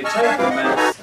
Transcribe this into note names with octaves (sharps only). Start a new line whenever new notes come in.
D#5 G#5 A5 C#6 E6 F6
D4 C#5 E5 F5 G#5 A5
G#2 C4 E4 B4 F5 D6
D#5 F#5
F#3 A#3 C4 D#4 G4 G#4
D#4 F#4 A4 B4 G#5 A#5